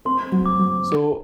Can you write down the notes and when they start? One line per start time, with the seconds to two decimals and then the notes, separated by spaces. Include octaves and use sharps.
0.05 C4 C6
0.32 F#3
0.46 D6
0.59 F#3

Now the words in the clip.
So